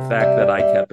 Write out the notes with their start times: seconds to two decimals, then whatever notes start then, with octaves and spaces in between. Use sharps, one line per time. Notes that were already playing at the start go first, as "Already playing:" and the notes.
Already playing: C3
0.20 G3 E5
0.40 D5
0.59 G3 E5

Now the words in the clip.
fact that I kept